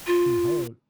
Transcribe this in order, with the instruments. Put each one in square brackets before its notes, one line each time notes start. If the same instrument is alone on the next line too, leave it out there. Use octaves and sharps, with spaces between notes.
[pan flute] F4